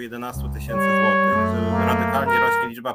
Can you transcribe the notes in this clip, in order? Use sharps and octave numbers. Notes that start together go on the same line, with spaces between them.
C#2
G3 C#5
F#2 A3
A#3
A#4